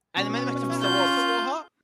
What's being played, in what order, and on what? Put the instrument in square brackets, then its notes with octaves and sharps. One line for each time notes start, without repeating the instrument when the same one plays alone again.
[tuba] B2 [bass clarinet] C#4
[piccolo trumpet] F4 [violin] G6